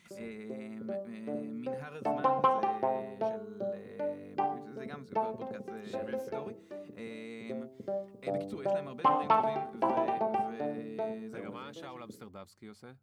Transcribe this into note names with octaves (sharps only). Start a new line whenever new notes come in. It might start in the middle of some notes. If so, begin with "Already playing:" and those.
G3
C3
G3
D3
C4
D3 A3 A4
C4 C5
C4 C5
G4
C3
A3
G3
D4
D3 G4
A3
A3 A4
C4 C5
C4
G4
A2 C4 C5
C4 C5
E3 A3 A4
G3 D4 D5
D4
C3
G3
G2
G3
D3 C4 C5
A3 A4
A3
G4
C3 E4
G4
E4
G4
A3
G4
D3
A3
G2
E3